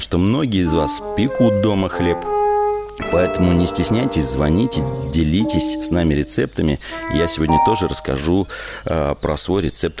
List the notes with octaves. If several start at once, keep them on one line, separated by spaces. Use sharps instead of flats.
D4
G#3
C5
F2
G#4
G2 G3 A3 A#3 E5
C3 C#4
D#4 D5
E4
D5 D#5 G5 A#5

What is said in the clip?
что многие из вас пекут дома хлеб– Поэтому не стесняйтесь, звоните, делитесь с нами рецептами. Я сегодня тоже расскажу э, про свой рецепт